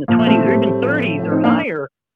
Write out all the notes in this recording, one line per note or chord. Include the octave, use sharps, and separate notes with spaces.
A#2 F3 A#3
A3 C4
A2 G3
A2 F3
A2 F3
C4 D#4
A#3 D4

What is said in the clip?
the 20s or even 30s or higher